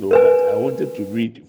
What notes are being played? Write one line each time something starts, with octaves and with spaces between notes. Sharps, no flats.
A#4 B4 G#5